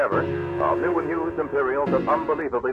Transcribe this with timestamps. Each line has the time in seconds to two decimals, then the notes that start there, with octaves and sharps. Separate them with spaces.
0.12 F#2 C#3 E3 F4
1.86 F#3 A#3 C#4 E4 F4
2.08 E4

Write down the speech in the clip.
ever of new and used Imperials at unbelievably